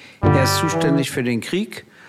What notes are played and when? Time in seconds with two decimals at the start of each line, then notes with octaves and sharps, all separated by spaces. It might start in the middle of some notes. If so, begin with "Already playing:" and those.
0.23 G2 A#2 D3 G3
0.72 E3